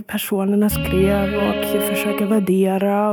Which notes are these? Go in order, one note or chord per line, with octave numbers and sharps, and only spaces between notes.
D#2 C#4
G#3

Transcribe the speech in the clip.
personerna skrev och försöka värdera